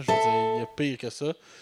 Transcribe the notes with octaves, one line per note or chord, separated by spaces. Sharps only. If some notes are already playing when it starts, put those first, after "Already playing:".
A4 E5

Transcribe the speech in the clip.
Je veux dire, il y a pire que ça.